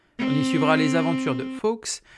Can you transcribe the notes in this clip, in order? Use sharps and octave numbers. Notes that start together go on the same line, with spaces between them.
C4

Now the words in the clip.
On y suivra les aventures de Fox,